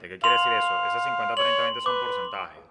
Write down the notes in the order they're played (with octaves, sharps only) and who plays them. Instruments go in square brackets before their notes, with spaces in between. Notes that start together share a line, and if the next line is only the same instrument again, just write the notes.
[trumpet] F5 [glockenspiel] C6 F7
[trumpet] C#5 [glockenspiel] F#7
[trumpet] B4 [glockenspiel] D6